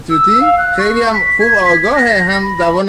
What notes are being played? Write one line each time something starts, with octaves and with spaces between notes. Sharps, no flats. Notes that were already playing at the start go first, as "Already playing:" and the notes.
E6
F5
F#6
C#6
B6
G#6
B6
A#6
B5